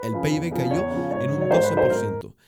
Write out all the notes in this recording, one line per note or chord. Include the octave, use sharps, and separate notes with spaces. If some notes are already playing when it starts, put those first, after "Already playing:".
Already playing: B4
C#3 F3
E2
C#3 F3
E2 C#5
C#3 F3
G#2 C#5
D#3 F#3
C#5
G#2 C5
B4
D#3 F#3
C5
G#2 A#4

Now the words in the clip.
el PIB cayó en un 12%,